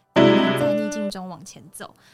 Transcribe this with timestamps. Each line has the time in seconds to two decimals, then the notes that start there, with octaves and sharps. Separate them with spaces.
0.16 C3 F#3 G#3 D4 E4
0.61 D4